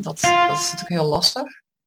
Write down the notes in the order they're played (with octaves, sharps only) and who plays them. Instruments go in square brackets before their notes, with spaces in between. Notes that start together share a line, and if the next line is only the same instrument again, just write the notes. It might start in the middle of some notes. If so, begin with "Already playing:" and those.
[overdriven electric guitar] F4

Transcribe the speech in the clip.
Dat, dat is natuurlijk heel lastig,